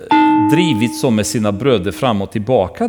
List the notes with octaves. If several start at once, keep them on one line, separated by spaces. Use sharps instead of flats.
D#4 A5